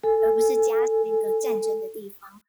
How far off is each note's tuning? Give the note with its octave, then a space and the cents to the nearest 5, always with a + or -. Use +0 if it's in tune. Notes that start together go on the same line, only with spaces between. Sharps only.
A4 +10 G#5 +0